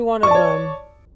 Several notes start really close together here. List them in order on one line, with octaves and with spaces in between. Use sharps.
C#6 D5 A5 C#5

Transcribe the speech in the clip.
one of them